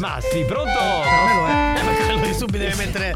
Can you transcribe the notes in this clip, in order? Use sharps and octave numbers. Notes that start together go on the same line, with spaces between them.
C5
F#5 G5
F5 B5
D4
A4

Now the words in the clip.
Ma sì, pronto? Per me lo è. Eh, ma quello che subito deve mettere.